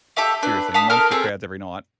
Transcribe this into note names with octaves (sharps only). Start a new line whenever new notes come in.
G4 A4 E5 F5
D4 B4
F5 A5 B5 D#6
A4 A#4 F6
C4 G#4 A4